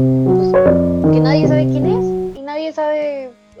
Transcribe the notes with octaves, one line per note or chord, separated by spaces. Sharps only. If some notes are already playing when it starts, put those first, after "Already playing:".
Already playing: C3
F#3
C#5
F2 D5
D#3
C3
F#3